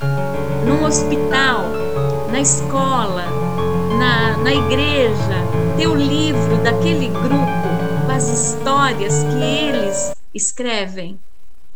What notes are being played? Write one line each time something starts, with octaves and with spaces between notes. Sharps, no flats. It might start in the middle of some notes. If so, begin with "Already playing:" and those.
C#3 F6
F#3
D2
F#3
D2
A3
F#3
D2
A3 F#6
A3
F6
A3
E6
F#3
C#3 D#6
D2
D2
F#3
F3
F3
F3
F3
F1 D6
F3
F2 C#6
F3
F1 C6
D3
F2 C#6
F1
F2 D6
F2
F2
F1
A2
F3
A1
A2
A2 E6
A1
A2
A1
F3
A2
F3
A2
A1 D6
A1 G#5
A1 G5
A1 F#5
G3 F#5
D3
D3
A#3
A#3
A#3
D3
A#3
D3 F#5
G3
A#3 D#5
A#3
C#5
G3 D5